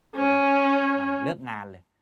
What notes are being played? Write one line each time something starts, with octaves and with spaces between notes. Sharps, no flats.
C#4